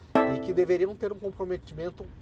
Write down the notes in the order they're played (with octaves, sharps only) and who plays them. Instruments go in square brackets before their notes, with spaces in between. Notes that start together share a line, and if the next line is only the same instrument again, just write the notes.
[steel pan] C4 E4 A4 D5 E5 A5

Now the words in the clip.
e que deveriam ter um comprometimento